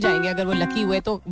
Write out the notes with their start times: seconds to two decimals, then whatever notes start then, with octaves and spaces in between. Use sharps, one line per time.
0.04 F#4
0.52 C4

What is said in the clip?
जाएँगे अगर वो लकी हुए तो